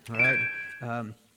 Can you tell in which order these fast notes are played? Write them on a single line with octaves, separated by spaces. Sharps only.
E7 D7 G#6 G6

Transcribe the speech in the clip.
All right? Um,